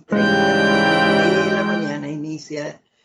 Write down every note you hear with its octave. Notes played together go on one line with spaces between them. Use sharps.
G#2 C#3 E3 G3 G#3 G5